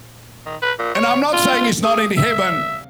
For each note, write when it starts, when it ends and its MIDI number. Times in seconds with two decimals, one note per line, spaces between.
0.46 0.56 51
0.62 0.72 71
0.79 0.92 46
0.95 1.20 73
1.33 1.67 65
1.84 2.07 68
2.17 2.78 76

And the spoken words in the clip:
And I'm not saying he's not in heaven,